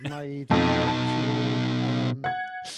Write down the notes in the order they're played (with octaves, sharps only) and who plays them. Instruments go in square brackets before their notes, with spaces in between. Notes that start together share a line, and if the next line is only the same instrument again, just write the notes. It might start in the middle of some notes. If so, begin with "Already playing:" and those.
[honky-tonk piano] F2 [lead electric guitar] B2 D#4
[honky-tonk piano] A5
F#5 G#6